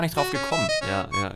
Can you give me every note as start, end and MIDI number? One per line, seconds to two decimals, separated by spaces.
0.17 0.30 66
0.34 0.51 61
0.51 0.68 76
0.69 0.79 75
0.81 1.01 61
1.13 1.21 85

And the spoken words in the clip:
nicht drauf gekommen. ja, ja.